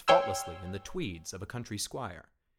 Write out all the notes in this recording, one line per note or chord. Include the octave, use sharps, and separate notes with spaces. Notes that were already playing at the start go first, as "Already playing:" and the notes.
C#5 G5 G#5 C6 E6 F6